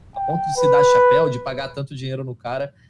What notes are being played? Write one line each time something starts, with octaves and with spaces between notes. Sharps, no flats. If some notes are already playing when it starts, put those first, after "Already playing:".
G5
B4